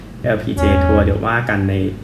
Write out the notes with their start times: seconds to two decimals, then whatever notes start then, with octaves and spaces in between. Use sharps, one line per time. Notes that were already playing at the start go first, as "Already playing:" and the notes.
0.24 A#2
0.58 E2 C#4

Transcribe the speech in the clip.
LPG ทัวร์เดี๋ยวว่ากันใน